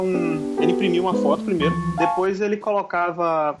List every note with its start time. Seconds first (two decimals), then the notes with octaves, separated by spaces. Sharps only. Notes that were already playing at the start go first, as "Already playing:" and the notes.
0.14 B3 D4 G4
0.57 B3 F#4 G4 A4
1.12 G#3 B3 D#4 B4 C5
1.38 A3
1.59 D2 E3 F3 C#6 A6
1.98 F5 G#5 A5 C#6